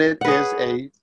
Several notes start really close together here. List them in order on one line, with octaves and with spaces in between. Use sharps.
F#5 B4 G#4 C#5